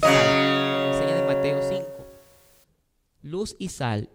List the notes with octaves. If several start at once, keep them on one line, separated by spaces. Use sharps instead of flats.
C#3 F#3 D#5